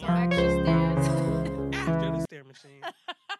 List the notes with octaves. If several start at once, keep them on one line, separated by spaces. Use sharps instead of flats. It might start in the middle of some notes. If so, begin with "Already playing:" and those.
Already playing: C2
F3
C#5
C#2 C5
E3
C#3
C#2
C#2
E3